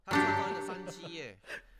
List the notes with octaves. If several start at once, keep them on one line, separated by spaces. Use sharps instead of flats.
F#3 D4 G4